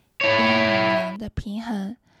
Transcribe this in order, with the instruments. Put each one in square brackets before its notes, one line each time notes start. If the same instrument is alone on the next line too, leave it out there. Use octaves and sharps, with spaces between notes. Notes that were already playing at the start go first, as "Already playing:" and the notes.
[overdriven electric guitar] E4 C#5